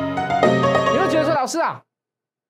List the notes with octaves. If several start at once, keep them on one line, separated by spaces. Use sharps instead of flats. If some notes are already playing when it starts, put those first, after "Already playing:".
Already playing: F#2 C#3 D#5
F#5
F5
C3 F#3 A3 C4 D#5
C#5
D#5
C#5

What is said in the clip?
你会觉得说，老师啊，